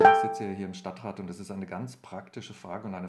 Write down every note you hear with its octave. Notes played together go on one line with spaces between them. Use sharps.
A4 G5